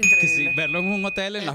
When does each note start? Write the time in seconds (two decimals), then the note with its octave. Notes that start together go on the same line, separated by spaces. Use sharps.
0.03 D#7